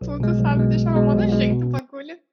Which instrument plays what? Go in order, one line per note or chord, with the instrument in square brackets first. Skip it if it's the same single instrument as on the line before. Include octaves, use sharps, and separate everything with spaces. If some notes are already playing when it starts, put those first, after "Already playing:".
[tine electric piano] B1
B2 G#3
B1
B2 G#3
B1
B2 G#3
B1
B2 G#3
B2